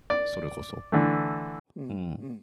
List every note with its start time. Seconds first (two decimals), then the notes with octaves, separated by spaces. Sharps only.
0.10 D5
0.92 D3 E3 A3